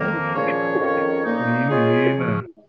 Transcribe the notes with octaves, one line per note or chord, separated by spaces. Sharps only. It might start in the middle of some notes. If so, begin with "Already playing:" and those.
Already playing: F2 D#3 A#3
A#2 F3 C#4 G#4 C#5
F2 D#3 C#4 A#4 C#5
A#2 A#3 D#4
G#3 C#4 F4 G#4
C#3 F3 C#4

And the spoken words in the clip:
Menina,